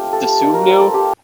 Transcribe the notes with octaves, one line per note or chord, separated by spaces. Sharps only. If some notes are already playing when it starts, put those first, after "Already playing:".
Already playing: A3 C4 F4 G4
A4
A#3 D#4
A#4
C5
A4
A#3 F4 G4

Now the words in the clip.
Dosunmu,